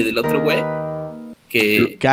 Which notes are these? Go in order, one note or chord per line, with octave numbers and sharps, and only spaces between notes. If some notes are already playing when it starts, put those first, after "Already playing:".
D#2 D#3 A#4
B4